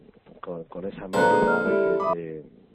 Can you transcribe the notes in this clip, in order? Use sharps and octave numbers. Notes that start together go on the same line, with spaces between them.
D#1 B1 D3 B4 C5 A#5 F#6
A#2 G#3 D#4
F6
G3 E4 A4
E5 B5 D6 D#6